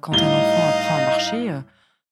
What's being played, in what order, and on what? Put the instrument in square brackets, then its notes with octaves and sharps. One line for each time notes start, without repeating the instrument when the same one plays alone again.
[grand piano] A2 G3 G7 [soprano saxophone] D#4 [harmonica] D#5 F5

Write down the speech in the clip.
Quand un enfant apprend à marcher, euh,